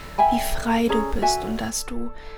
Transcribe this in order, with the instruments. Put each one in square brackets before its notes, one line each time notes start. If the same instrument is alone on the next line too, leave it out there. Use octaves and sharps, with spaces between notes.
[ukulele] E5 G5 G#5 B5
C#4 G#4 A#5
F#4 E5 G#5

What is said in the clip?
wie frei du bist und dass du